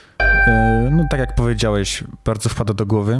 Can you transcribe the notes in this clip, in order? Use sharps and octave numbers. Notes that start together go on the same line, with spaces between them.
G1 G5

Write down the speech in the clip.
E, No tak jak powiedziałeś, bardzo wpada do głowy.